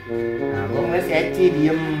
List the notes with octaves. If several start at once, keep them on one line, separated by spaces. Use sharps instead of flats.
A#2
C#3
A#2
C#3